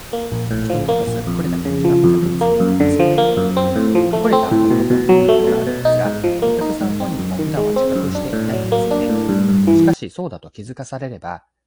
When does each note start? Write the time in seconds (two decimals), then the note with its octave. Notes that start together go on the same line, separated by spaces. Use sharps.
0.13 A#3
0.32 A#1
0.51 A2
0.70 F3
0.88 A#3
1.08 A#1
1.27 F2
1.46 F2
1.65 C#3
1.84 F3
2.04 F2
2.22 F2
2.41 A#3
2.60 F#2
2.80 D3
2.99 F3
3.18 A#3
3.37 F#2
3.57 C4
3.76 A2
3.95 F3
4.13 A3
4.32 C4
4.51 A2
4.71 B2
4.90 B2
5.09 F#3
5.28 A3
5.47 B2
5.67 B2
5.85 D#4
6.05 G#2
6.24 F3
6.42 A#3
6.61 D#4
6.81 G#2
7.00 C4
7.19 F#2
7.39 D#3
7.57 G#3
7.76 C4
7.96 F#2
8.15 D4
8.33 A2
8.53 F#3
8.72 A#3
8.91 D4
9.09 A2
9.29 G2
9.49 G2
9.67 E3